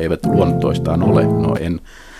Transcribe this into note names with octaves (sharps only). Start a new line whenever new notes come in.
E2 C3 F3 A3 F5
A2 E3 G#3 E5